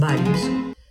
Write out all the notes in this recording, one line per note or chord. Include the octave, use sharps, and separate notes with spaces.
D#4
F3
G#3
B4
C4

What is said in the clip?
varios,